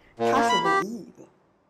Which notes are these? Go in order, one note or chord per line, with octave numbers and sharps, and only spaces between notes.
A#2
A#3
B5
G4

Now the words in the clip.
他是唯一一个，